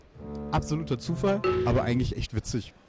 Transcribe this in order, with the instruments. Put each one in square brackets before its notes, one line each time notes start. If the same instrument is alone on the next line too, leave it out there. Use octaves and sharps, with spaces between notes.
[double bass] D2
C3 F3
[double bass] A1 F2 [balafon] F#4